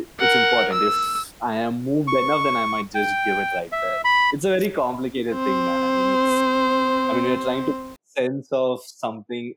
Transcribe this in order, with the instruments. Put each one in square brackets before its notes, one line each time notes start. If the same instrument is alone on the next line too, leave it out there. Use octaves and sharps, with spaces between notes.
[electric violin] A#4 F#5
E6
[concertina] C#6
G5
E5
B5
[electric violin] C4 C5